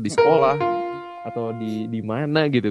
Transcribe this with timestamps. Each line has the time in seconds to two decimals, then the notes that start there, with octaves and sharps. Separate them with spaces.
0.18 A#4
0.60 F4